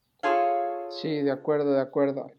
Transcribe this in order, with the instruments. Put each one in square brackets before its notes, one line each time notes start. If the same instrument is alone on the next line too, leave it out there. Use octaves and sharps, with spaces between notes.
[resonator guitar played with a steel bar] F4 G#4 A4 C#5 F5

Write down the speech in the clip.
Sí, de acuerdo, de acuerdo.